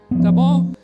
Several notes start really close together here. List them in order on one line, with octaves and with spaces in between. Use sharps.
B3 F3 C#4